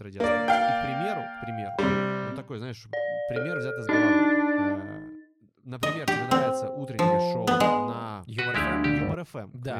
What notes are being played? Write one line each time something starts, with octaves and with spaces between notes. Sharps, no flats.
A#3 D5
F5 G5
C3 G3
D5
A4
D4 D#4 D#5 A6
D#5
G4
C4
F3
B3
G#3
F#4 B4
D2 G#3 E4 G4 F5
B3 B6
D3 G4
G1 A4